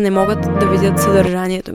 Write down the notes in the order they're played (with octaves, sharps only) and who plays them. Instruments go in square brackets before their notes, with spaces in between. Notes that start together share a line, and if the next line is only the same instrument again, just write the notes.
[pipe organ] F2 D#3 A#3 [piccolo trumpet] D#5
[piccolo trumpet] D5
D5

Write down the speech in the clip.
не могат да видят съдържанието